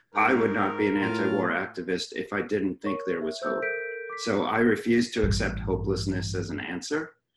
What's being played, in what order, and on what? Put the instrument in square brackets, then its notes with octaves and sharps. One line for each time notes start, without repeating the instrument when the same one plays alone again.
[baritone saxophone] G#2 [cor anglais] A#4
[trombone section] A2 [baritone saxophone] F4
[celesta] A#4 C#5 C#6
E5
C5 E5 E6 G6
A4 A#4 G6 B6 D7
D6 B6
[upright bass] A1 G2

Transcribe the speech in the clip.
I would not be an anti-war activist if I didn't think there was hope. So I refuse to accept hopelessness as an answer.